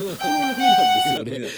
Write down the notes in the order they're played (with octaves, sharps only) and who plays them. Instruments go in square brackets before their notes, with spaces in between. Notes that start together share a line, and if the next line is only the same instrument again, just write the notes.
[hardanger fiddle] G5
F#5